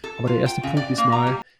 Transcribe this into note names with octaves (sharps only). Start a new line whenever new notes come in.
A4
F4
G5
C#3
D5
A#3
A#5
G3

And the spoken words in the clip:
Aber der erste Punkt ist mal,